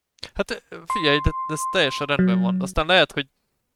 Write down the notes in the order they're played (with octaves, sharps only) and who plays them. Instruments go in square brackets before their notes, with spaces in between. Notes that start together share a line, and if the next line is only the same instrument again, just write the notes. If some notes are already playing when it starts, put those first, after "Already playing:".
[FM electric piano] C6
F#3